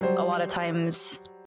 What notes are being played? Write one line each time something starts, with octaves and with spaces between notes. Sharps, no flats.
F#3 G3 C5